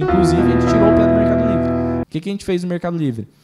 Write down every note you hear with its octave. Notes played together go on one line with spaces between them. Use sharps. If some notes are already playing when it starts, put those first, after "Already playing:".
F#4
E2 F4
B2
E2 E4